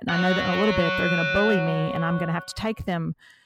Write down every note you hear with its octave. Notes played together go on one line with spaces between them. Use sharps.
C#5 F#5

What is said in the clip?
And I know that in a little bit they're going to bully me and I'm going to have to take them